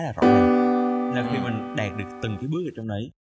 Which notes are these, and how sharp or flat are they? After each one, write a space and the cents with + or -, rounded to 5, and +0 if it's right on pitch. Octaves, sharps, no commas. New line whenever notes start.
B3 +0 D4 +0 G4 -20